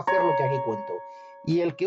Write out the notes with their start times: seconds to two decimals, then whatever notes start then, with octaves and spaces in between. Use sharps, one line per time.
0.07 C#5 A#5